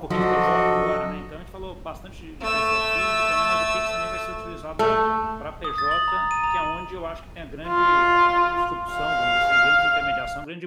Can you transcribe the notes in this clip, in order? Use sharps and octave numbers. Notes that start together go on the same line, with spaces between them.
F3 F#3 D4 F#4 A4 D#5
A3 E6
A3
D#6
A6
F#7
A#5
D#7
A#5
F4
F5